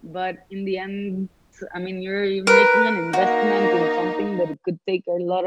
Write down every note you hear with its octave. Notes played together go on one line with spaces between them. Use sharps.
A#4 B4
A#3 D#4 F#4 A#5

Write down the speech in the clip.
But in the end, I mean, you're, you're making an investment in something that it could take a lot